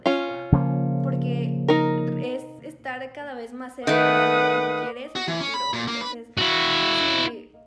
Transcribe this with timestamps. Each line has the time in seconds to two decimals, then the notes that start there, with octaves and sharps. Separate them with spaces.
0.06 C#4 F4
0.52 C#3 F3 A#3
1.68 D#4 A#4
3.87 D#3 A3 B4 F#5 D#6
5.16 F#4
5.28 E3
5.41 C#4
5.54 B5
5.73 A#2
5.88 A#3
6.01 B4
6.39 E4 F#4